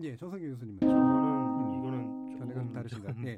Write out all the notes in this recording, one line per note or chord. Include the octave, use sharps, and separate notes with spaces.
C4 D#4